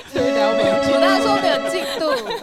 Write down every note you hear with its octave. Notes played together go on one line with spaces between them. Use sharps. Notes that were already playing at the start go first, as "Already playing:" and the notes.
C#4 C#5 E5